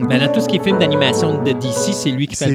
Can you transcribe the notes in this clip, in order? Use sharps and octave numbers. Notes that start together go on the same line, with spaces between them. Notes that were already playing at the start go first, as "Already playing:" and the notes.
B2 A3 B3
C#4
D4
B2 A3
G#4
A4
G#2 F#3 A3 B4
C#5
B4
G#2 F#3 A3 A4
F#4
G#4
B2 G#3
C#5
B2 G#3 B4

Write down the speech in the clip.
Ben, dans tout ce qui est film d'animation de DC, c'est lui qui fait c'est